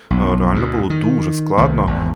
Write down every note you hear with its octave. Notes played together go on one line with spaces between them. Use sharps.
B1
D2 B2
D#3
C2 D#3 A3
G#1 E2